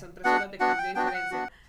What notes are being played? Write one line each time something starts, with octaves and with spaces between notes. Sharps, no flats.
B3 D4 F#4 F#5
B3 D4 F#4 F#5
G5
B3 D4 F#4 G5
G5
F#5
B3 D4 F#4